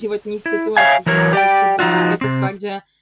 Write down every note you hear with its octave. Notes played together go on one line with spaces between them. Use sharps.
E4
C#5 D5 E5 F5 G#5
E3 F#3 A#4 C#5
G4 D5 G5
F3 D#4 F4 F#4
C3 C4